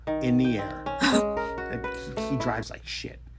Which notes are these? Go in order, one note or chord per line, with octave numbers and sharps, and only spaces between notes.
D#3
G5
C4
C#4
G#3
A#4
F#4
B4
A3
E4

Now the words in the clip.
in the air. Like, he, he drives like shit,